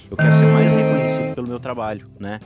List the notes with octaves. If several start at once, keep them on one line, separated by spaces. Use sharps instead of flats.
D#3 A3 C4 D#4